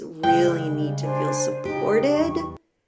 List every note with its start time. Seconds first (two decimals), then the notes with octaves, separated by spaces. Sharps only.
0.23 C#3 G3 G#3 G5
1.02 D4 C5 G#5
1.65 C#3 D#4 G4 F#6
2.13 E2 G3 C#6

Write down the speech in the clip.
really need to feel supported